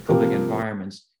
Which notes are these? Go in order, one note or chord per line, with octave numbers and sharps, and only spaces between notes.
C3 F3 A#3 G4 A#4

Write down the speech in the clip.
public environments